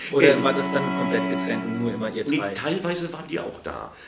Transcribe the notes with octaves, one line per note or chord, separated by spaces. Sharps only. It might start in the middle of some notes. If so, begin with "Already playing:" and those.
F#3 C#4 E4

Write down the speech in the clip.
Oder Ähm, war das dann komplett getrennt und nur immer ihr Nee, drei? teilweise waren die auch da.